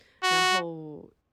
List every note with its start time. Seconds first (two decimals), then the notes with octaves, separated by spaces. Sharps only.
0.24 F#4